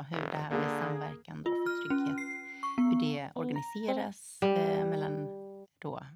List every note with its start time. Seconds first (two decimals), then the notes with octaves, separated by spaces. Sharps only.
0.12 F1
0.51 D3 A#3 G#4
1.46 F4
1.66 F6
1.90 C#4
2.18 C7
2.63 C#6
2.78 B3
3.36 B3
3.56 A#5
3.88 C4
4.42 G3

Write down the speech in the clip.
hur det här med samverkan då för trygghet, hur det organiseras eh, mellan då,